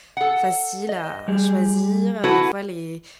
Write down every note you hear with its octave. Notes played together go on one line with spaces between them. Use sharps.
A4 F#5
D#5
G3 G4 G#4
E4 F#4 A4 B4 F#5 A5